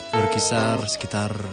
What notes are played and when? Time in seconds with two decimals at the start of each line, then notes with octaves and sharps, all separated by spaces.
0.13 A#3 A4
0.57 C3